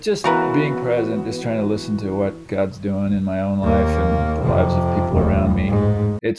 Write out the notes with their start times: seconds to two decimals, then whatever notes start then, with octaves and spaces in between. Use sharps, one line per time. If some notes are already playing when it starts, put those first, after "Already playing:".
0.24 C#3 E3 B3 E4 F#4 A#4 B4
3.63 D#2 A#3
4.42 F2 C3
5.12 F1 D#2
5.68 G#2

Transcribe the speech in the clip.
just being present, just trying to listen to what God's doing in my own life and the lives of people around me. It's